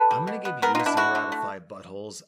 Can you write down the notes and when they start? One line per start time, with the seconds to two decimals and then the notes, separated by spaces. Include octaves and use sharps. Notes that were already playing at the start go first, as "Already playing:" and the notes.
Already playing: A4 B4
0.11 G3
0.27 B2
0.45 B3
0.62 B3 G#4 A#4
0.75 D#4 F4
0.80 B2
0.86 D4 E4
0.97 D3 E4 F#4
1.15 D3
1.32 A3